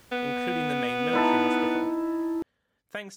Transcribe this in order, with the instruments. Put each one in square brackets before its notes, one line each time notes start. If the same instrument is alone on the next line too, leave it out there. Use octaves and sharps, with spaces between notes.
[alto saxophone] B3
[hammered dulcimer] D#4 E4 A5